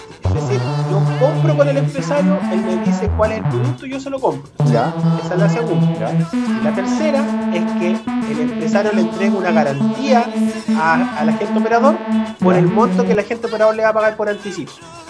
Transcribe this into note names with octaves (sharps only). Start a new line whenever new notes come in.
F#2
D3
B2
D3
E3
F#3
A3
A3
F#3
E2
E2
F#2
D3
B2
D3
E3
E3
B3
A3
A3
B3
A3
B3
A3
B3
A3
A3
A3
A3
B3
A3
F#3
E3
A3
F#3